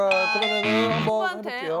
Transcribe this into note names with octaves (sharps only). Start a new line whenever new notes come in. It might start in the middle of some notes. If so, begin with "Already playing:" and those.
G#5
F5
A2
D#2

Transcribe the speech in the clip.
아, 그러면은 한번 친구한테 해볼게요.